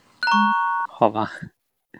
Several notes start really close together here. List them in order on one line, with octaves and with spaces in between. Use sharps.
F#6 A#5 C#6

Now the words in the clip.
好吧，